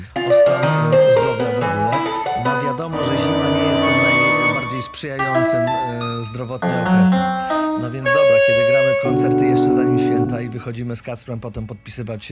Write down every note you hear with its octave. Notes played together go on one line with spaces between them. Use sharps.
F4
D5
F3
D#3
C5
A#4
B3
E3
E4
A4
F#5
B3
F#2 D3 D#3 B3 D5
C#6
G4
E4
A5
D#6
F2
F#3
C4
D#4
C#5
B2 D3 F#4